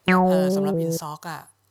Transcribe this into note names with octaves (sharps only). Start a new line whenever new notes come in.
F#3
G3
E3